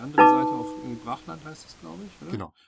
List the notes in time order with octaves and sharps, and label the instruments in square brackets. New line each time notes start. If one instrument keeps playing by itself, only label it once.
[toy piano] D#4 B4 A5 D6